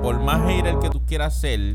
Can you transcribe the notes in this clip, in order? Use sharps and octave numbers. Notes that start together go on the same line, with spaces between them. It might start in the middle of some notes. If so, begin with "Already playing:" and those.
Already playing: C#2 C#3
F#1 F#2 C#3 A3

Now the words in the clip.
Por más hater que tú quieras ser.